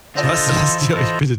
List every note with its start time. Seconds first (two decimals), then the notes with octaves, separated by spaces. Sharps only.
0.15 D3 F4 A4 C5 D#5
0.48 D#3
0.55 E3
0.93 F4 A4 C5 D#5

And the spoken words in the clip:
was lasst ihr euch bitte